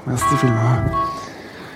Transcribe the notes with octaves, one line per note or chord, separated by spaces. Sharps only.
E4 G4 C#6
C#6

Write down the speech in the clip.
Merci vielmals.